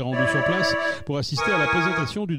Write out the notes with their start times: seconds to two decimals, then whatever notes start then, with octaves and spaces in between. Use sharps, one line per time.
0.12 E4 C#5 D5
1.38 E3 A#4 G#5 C#6 D#6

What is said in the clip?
rendue sur place pour assister à la présentation du